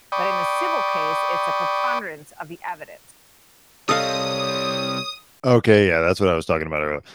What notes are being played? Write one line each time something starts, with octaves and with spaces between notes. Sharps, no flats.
D5 G5 B5 C#6 D#6
C3 G3 A4 C#5 D#5 F5 D#6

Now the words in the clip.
But in the civil case, it's a preponderance of the evidence. Okay, yeah, that's what I was talking about earlier.